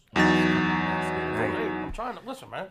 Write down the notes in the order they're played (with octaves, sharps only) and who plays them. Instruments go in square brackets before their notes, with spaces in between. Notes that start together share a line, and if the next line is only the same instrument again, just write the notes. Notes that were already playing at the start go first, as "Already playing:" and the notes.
[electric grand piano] E2 F#3 D#4 A6